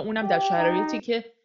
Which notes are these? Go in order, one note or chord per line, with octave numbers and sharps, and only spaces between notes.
G4
D#4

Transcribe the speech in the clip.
اونم در شرایطی که